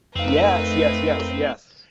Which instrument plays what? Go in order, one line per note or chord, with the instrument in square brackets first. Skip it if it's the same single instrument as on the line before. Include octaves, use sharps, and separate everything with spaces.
[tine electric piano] F2 F5 [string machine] A3 D#4 A#4 [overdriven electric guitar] C4 [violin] B4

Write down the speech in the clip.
Yes, yes, yes, yes.